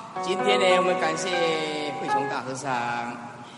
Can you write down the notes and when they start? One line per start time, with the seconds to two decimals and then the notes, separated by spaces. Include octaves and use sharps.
0.16 F#3
0.39 B3
0.70 F#4
1.33 G5
2.08 G#4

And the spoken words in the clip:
今天呢，我们感谢慧雄大和尚。